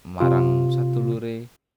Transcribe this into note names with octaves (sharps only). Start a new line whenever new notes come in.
C3 F4